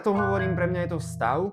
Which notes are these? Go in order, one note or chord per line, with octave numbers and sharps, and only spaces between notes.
F2 A#2 F5 C6 D6 F#6
E3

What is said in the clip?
to hovorím, pre mňa je to stav,